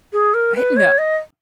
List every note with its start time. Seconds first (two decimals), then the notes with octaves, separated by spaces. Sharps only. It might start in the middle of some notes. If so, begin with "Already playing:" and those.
0.13 G#4
0.34 A#4
0.56 B4
0.77 C#5
0.98 D#5